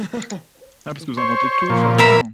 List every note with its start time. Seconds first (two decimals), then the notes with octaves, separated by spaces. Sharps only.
1.17 C5 C#5
1.70 A#2 F3
1.98 A#4 E5 B5